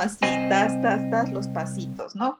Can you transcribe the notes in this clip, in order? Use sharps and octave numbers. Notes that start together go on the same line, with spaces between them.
C2 C4 C5 D#5 G#5